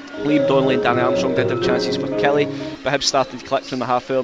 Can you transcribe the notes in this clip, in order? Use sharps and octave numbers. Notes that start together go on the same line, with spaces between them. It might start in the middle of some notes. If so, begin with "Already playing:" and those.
Already playing: C#4
G#3 D#4
C#5
D#3 C5
G#3 D#4
G#4
C3 F4
C#5
F#3 C4 D#4 C5
A#4
C3 F#4
F4
F#3 C4 D#4 G#4
C5
C#3 C5
G#3 D#4
C#3
D#4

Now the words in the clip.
Liam Donnelly and Danny Armstrong did have chances for Killie, but Hibs started to click from the half hour.